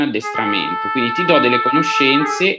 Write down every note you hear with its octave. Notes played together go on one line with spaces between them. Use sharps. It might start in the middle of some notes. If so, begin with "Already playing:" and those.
G#4
A4
G4
G#4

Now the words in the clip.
addestramento. Quindi ti do delle conoscenze